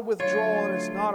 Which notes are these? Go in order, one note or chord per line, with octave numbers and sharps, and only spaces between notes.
D3 F#3 A3 F4 C#5